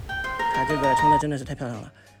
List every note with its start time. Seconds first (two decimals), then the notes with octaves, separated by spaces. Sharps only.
0.09 G5
0.24 C5
0.39 A#4
0.54 A#4
0.69 D#5
0.83 A#5
0.99 A#5